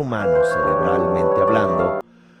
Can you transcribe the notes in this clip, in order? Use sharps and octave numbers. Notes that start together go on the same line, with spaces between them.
E3 F5
C5
E3
C#5
G2 G4
F#2
D#3 A4
B4
F#3
C#5
G2 D5
E5
D#3
F5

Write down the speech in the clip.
humano, cerebralmente hablando,